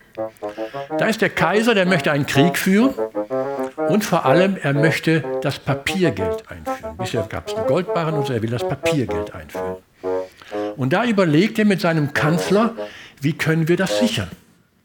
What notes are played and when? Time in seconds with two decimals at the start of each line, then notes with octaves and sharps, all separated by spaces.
0.17 A2
0.42 G#2
0.57 A2
0.74 C#3
0.90 D#3
1.37 F#3
1.54 F#3
1.86 C#3
2.34 C#3
2.82 C3
2.98 A2
3.15 G#2
3.30 C3
3.44 C#3
3.57 C3
3.78 D#3
4.27 C3
4.74 A2
5.23 C3
5.71 C#3
5.87 D#3
6.03 E3
6.19 A3
6.67 C4
6.83 A3
6.99 F#3
7.15 E3
7.47 G#3
7.56 A3
7.63 C4
7.87 A3
8.11 G#3
8.60 F#3
8.83 E3
9.08 G#2
9.55 F#2
10.03 F#2
10.52 G#2
12.15 A2
12.26 G#2
12.35 F#2
12.44 E2
12.61 F#2
12.77 G#2
13.89 G#2